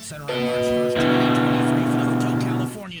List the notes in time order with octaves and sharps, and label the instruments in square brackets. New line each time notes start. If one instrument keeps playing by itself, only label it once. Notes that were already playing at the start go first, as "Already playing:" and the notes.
[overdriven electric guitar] B4 D#5
[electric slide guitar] B2 D3 E4